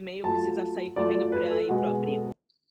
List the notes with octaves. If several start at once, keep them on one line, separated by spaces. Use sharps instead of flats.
F#3 A3 F4 A5
F#3 A3 F4 D5
D5
B4
A4
B2 G#3 B3 F#4
G#4
A4